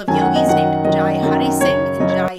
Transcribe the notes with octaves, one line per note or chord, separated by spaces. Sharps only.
F#2 D#3 G#5
F#5
D#5
F#2 D#3 F#5
F#2 D#3 D#5
F#2 D#3
F#2 C#3 C#5
F#2 C#3 D#5
C#5